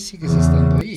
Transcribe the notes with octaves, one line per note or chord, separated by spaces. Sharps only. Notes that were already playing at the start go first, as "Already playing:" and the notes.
E2 C#3